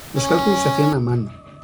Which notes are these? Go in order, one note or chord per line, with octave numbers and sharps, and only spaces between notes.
C#4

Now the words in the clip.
Los cálculos se hacían a mano.